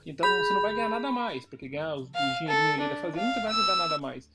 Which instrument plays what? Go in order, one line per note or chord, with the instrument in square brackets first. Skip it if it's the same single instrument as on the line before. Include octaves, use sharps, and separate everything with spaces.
[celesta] G#4 G6 F7 [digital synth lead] B5
[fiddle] F5
A4
D4
F5
E6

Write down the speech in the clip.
Então, você não vai ganhar nada mais, porque ganhar os, os dinheirinhos ali da fazenda não vai te dar nada mais.